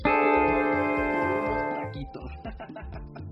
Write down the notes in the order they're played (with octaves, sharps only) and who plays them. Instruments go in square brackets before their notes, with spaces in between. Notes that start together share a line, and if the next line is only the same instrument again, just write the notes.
[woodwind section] D2 C5 [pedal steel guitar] D4 G#4 A4